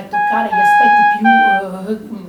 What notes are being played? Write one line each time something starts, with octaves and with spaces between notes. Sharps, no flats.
G#5
G#5
G5